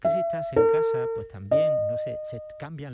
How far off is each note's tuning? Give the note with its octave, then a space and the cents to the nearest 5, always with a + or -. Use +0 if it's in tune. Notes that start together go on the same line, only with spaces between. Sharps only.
E5 +30
A#4 -45
D#5 -25